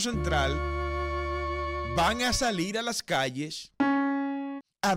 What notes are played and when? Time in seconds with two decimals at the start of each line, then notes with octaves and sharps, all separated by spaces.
0.14 D2 F4 D5 C#6
3.80 C#4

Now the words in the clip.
central van a salir a las calles a